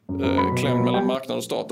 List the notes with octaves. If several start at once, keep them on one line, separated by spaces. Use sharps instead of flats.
F#2
F#2
F#3 B5
B2
B2
F#3
G3 G5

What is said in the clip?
eh, klämd mellan marknad och stat.